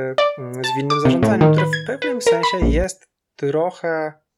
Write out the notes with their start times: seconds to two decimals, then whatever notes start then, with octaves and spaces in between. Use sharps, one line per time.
0.18 D5
0.64 A5
0.90 D6
1.05 C3
1.23 A2
1.41 D#3
1.58 B4
1.73 G#6
2.02 B4
2.27 A#4
2.43 B5
2.62 A#1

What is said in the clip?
mm, z winnym zarządzaniu, które w pewnym sensie jest trochę